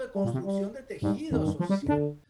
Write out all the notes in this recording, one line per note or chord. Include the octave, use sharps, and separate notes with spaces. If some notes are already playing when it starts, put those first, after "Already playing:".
G3
A#2
C3
G3
G#2 G3
F2 D#3
G2
F3
G3
D3 D4